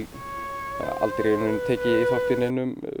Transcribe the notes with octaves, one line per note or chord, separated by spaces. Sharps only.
C#5
C5
B4
B4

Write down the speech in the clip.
aldrei einhvern veginn tekið í þátt í neinu,